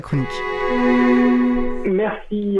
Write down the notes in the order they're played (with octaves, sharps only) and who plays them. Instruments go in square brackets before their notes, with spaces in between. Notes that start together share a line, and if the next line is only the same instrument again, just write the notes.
[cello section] F#4 G#4 B4
[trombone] B3